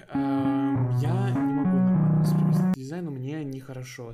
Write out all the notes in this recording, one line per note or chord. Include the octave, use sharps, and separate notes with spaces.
C#4
C#4
B2
B2
C#4
F#3
D#3
F#3
F#3